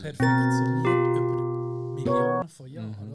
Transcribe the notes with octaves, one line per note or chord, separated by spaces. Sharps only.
B2 C4 A#4 A6
F4 G4
B3 A#4 C#5